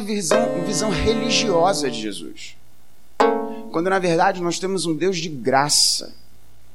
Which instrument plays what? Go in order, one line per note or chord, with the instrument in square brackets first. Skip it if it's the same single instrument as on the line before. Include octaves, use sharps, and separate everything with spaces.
[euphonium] D3 [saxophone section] C4 [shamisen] C5 D#5
[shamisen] A3 A#3 C#4